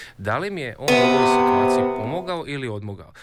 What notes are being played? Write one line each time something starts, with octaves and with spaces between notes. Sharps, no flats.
C3 B3